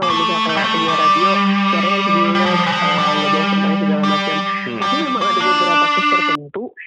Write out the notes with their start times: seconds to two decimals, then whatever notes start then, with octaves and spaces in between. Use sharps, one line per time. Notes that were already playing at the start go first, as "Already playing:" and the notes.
0.03 A#3
0.10 A3
0.49 A3
0.57 G3
0.64 A3
0.88 G3
2.35 G3
2.46 F3
2.67 E3
2.72 F3
2.98 G3
4.03 G3
4.82 G3
5.21 A#3
5.41 D4